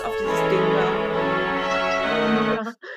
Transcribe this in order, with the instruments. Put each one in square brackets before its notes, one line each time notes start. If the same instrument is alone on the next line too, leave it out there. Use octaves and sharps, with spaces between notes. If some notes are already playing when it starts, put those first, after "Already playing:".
Already playing: [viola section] A4 C#5
E3 G#3 C#4
F#3 C#4 A4 C#5
C#5 E5
D#3 A3 C#4 D#5 F#5